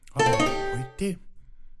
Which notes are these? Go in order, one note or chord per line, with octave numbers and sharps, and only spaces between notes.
A4
C4
C#5
D#4
G4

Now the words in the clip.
Aber heute,